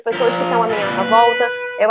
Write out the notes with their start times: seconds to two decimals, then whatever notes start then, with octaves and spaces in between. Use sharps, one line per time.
0.12 F3 A#5
0.70 A#2 B4
1.00 B4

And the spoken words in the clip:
pessoas que estão à minha volta. Eu